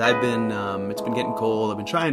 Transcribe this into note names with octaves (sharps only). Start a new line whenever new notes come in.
C#2 B3 B4 D#5
G#3 A3 E4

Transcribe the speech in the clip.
I've been um, it's been getting cold. I've been trying